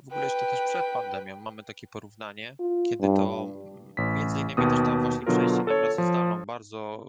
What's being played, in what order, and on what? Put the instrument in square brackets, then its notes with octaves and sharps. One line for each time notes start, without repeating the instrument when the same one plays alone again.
[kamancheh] B4 G5
[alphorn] F4
G2
[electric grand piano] A1 B6
D#2 B2 D#6
B2 D3 F#3 F4 A#4
A4 C#5
F3